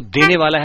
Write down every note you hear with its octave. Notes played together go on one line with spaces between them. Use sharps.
G4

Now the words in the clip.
دینے والا